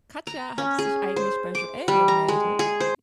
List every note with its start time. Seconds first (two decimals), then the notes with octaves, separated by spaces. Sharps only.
0.27 A#5
0.58 C#4
0.78 G#4
1.16 C5
1.55 D6
1.88 G3
2.08 A#5
2.28 G#3
2.59 G#4
2.80 C5